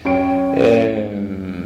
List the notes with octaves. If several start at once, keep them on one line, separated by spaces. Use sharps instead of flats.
F#2 C#5 G5 D7